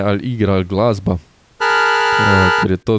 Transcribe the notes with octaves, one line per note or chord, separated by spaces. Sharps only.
G#4 A#4 A5 B5 F6 F#6